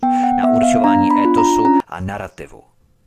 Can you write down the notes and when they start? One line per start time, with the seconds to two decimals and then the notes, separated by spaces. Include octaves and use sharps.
0.03 B3 G5
0.24 F#5
0.43 B3 E5
0.63 F5
0.84 D4 A#5
1.11 B5
1.25 F4
1.38 A#5
1.65 C#4 A#5